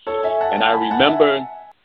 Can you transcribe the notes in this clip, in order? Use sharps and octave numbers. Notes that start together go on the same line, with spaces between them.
A4 C#5
E5 G#5
F#5 A5
F#5 A5
G#5 B5
F#5 A5
E5 G#5